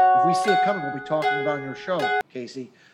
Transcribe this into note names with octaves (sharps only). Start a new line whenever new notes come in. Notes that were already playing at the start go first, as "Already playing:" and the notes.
Already playing: F#4 C#5 F#5
G#4 F#5
G#4 F#5
G#4 F#5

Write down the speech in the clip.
If we see it coming, we'll be talking about on your show, Casey,